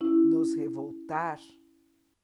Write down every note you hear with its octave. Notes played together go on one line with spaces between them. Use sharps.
C#4 E4